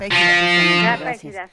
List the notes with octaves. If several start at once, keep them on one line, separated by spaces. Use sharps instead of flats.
F3